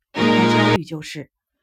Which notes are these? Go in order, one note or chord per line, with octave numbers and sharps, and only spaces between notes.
A#2 G#3 D#4 A#4